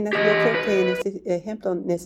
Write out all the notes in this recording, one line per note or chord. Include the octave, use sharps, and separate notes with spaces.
G4 D#5
B4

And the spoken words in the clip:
yo creo que en este ejemplo